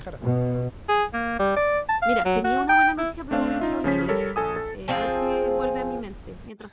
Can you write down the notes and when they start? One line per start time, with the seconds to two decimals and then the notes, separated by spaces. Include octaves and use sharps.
0.21 B2
0.89 G#4
1.13 A#3
1.39 G3
1.57 D5
1.89 A5
2.02 F5
2.25 F#3
2.44 F#4
2.69 G5
2.98 E4
3.31 A3 C4 D4 F5
3.60 D#4 F4 E5
3.84 C#3 F3 C#4 B6
4.08 G3 A4 A#4 C#5
4.36 A#1 A4 G#5 D#6
4.56 A4
4.88 F3 C4 F4 G#4